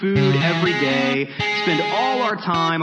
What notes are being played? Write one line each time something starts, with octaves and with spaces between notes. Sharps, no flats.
C#3
E3
G#3
B3
G#3
F#4